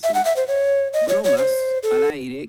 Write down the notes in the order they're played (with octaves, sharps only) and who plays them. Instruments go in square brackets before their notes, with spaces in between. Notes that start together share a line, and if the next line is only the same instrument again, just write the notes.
[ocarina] E5
F#5
E5
C5
C#5
D#5
C#5
C#5
C5
A4